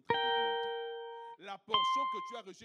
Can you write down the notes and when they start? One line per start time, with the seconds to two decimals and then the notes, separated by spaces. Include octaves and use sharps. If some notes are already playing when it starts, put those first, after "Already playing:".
0.10 A#4 G5
1.74 C6